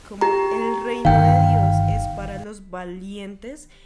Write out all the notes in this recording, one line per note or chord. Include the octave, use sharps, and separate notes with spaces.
G4 A#5
G1 D#3 F5 G5